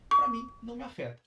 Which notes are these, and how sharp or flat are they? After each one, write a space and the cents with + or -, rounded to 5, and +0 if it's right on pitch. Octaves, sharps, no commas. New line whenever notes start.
C#6 +40